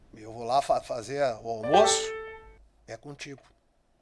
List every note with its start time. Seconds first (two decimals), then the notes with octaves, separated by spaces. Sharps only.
1.63 D5
1.74 G4
1.84 A4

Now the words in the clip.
eu vou lá fa fazer o almoço, é contigo.